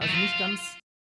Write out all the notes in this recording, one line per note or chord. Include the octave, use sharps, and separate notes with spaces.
A3
F#3
F4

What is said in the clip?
Also nicht ganz,